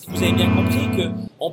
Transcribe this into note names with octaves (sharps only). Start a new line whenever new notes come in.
F#2 A2 A3 B3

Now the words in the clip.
que vous avez bien compris qu'on